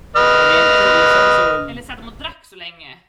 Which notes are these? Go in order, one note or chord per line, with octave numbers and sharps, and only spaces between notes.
B4 D#5 F6